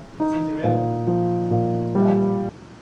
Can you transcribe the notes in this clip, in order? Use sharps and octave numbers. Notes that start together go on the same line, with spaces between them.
D#4
A#2
F3
A#2
G3